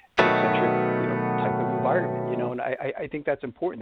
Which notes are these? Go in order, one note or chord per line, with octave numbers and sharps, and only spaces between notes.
B2 D#3 F#3 A3 B3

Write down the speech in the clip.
eccentric, you know, type of environment. You know, and I I I think that's important.